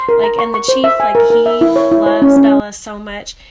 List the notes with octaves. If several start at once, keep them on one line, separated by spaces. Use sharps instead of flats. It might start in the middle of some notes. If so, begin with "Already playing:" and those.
Already playing: C6
A#4
A#5
C#6
C#6
C5
E5
G#5
A#4
A#4
E5
E4
C#5
E4
C#5
C#4
C#4